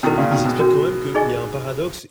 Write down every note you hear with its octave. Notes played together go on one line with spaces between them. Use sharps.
B2 D#3 C#4 E4 A#4
A#2 C#3
B2 D#3
G#2 B2
C#4 F#4 A#4
D#4 G#4 D#5 G#5 C#6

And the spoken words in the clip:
ils, ils expliquent quand même qu'il y a un paradoxe.